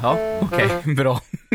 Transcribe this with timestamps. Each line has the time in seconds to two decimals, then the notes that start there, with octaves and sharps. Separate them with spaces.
0.10 A3
0.52 F3
0.61 G3
0.70 F3